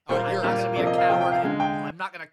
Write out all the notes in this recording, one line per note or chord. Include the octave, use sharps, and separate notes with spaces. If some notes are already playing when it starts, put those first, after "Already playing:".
A#2 G3 A#3 C5
A#2 G3 A#3
C3 F3 A#3 D5
D#5
F5
C3 F3 A#3 G5
G5
F5
D3 G#3 F5
G5